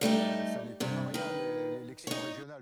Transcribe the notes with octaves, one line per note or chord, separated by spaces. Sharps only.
G3 A3 D#4 G4
G2 C3
D#3 B4
D#4 C#5